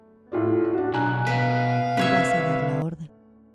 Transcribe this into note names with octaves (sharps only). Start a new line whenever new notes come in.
A2 F4 D5
D4 F#4
B1 G#5 A#5 F#6
B2 B4 F5
C2 C3 B4 C#5 E5